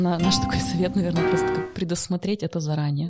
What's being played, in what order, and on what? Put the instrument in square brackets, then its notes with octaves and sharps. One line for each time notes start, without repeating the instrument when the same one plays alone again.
[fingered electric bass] B1 G2 A#2 [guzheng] C4 F5
[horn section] D#3 F#4 G4 [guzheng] E4